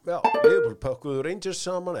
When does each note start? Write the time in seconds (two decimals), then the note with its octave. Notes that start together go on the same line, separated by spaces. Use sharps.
0.24 A5
0.34 D5
0.44 A#4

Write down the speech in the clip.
Já, Liverpool pökkuðu Rangers saman.